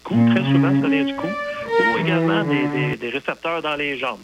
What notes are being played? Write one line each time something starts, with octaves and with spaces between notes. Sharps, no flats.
A#2
C#3
C#4
D5
A#4
E3
D3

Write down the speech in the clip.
cou. Très souvent, ça vient du cou. Ou également des, récepteurs dans les jambes.